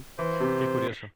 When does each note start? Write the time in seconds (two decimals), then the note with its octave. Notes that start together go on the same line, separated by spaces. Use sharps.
0.19 E3 C5
0.40 C3